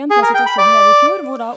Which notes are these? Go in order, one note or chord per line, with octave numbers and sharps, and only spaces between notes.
G#4
A#4
G5
B5
D5